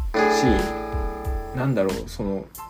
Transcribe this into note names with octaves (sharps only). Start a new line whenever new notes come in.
A2 D4 G#4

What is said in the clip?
しなんだろうその